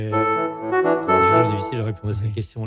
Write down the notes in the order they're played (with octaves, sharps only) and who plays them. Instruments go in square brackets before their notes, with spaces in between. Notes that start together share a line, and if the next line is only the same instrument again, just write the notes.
[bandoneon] A2 A4
E3
A2
F#4
E3 D4
F#2 A4
E3